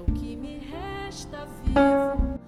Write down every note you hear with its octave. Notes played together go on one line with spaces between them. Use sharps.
D4
C4
C#4
C4